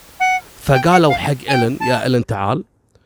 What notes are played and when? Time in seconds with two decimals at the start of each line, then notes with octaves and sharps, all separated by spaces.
0.20 F#5
0.74 G5
0.92 F#5
1.09 F5
1.48 G#5
1.54 G5
1.80 A5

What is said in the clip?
فقالوا حق إلن يا إلن تعال